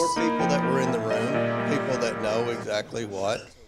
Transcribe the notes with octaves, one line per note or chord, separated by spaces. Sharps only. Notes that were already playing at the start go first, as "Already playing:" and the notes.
Already playing: B5
A#3 D#4
F3 G5
A#3 D#4
A#2 E5
G3 A#3 D#5
A#2 D5
G3 A#3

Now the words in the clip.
Or people that were in the room, people that know exactly what.